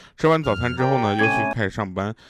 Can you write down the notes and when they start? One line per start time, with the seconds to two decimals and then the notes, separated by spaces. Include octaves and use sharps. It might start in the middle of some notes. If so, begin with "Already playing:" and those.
0.43 F2 F6
0.79 G4 A#4 D5 G5
1.19 A2 C3 C#4 D6 G#6 D#7